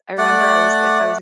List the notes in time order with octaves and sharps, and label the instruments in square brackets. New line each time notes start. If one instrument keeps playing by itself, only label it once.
[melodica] A3 D5 F#5